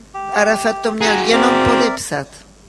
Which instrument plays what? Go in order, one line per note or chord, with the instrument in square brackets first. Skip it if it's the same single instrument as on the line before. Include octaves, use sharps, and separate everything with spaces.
[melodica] G4
[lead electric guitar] F#4 G#4 [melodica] F#5 G#5 A#5
[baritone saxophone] C4 [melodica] A#4 D5 E5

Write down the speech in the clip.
Arafat to měl jenom podepsat.